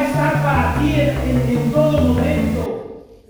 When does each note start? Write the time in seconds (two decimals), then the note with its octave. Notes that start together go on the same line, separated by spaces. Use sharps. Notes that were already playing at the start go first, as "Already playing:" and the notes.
Already playing: C4
0.14 D3
0.35 D3
0.54 E2
0.75 C2
0.95 C3
1.15 C2
1.35 C3
1.55 D3 A#3
1.76 D3
1.97 E2
2.17 E2
2.36 D2 A3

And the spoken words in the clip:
a estar para ti en, en- todo momento,